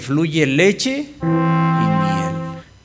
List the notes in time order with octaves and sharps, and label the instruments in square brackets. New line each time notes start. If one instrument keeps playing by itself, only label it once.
[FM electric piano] E3 [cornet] C4